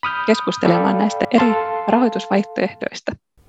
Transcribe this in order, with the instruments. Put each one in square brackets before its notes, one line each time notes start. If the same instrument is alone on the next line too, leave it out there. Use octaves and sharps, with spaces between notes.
[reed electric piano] B5 D#6 F6 G6
A4 D5 F5 G5 B5
A4 F5 A5 C6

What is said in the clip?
keskustelemaan näistä eri rahoitusvaihtoehtoista.